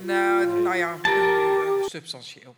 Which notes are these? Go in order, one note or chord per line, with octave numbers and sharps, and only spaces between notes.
F4
G4 A#4 A5